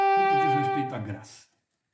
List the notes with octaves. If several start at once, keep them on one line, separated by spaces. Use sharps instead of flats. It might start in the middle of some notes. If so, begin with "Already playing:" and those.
Already playing: G4